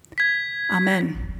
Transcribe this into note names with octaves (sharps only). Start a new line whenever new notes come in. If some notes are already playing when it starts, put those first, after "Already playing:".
G#6 B6